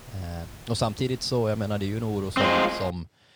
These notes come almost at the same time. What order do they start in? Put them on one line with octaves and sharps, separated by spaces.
C4 G#3 F4